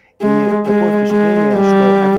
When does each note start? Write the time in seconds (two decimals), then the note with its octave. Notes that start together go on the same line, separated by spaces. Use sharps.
0.22 G#3
0.66 G#3
1.11 G#3
1.55 G3